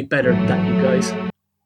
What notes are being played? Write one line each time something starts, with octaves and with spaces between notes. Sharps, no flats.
A1 G#2 E3 F#3 A3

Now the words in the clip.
be better than that, you guys.